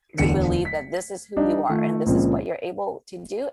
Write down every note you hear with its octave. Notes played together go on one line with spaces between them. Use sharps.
D1 E2 D3 C#7
B6
G3 D4 D#4
D#3 A3 F4
C#2 A#2 C#3 F3 G#3 C4